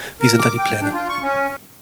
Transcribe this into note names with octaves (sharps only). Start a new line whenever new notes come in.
A#4
D6
G5
D4
F4
C#6
C#4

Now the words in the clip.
Wie sind da die Pläne?